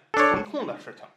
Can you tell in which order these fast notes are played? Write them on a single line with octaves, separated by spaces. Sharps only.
A4 D4 C#5